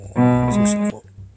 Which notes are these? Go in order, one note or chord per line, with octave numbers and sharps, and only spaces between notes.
B2
G#3